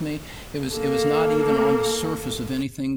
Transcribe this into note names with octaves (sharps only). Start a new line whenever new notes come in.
A#3 A4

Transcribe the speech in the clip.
me. It was, it was not even on the surface of anything